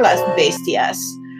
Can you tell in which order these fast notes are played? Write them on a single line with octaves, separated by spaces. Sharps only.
D5 E5 C5 A5 F#4